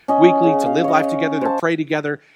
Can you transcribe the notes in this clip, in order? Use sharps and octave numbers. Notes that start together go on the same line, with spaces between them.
C#4 D#5
C#3
F5
C#5 D#5
C5 A5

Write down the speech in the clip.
weekly to live life together, to pray together,